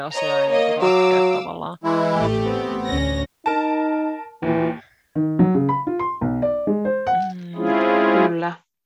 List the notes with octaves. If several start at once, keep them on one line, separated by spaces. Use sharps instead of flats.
C#5 D#5 A#5
A#3 C#5 D#5
F#3 F5 D6 E6
E3 G#3 E4
A1 A3 G4
B3 C4
D2 C#4 A#6
D#4 A#4 A5
D#2 A#2 E3
D#3
F#3
C#3
B5
F4
C6
B1
D5
G#3
C5
F#5
G#3 C4 C#4 E4 F4 G#4